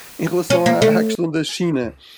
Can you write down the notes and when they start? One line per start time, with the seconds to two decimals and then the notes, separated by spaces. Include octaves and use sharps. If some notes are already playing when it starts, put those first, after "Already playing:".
0.50 C#4
0.66 A#3
0.82 A3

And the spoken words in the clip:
Em relação à, à questão da China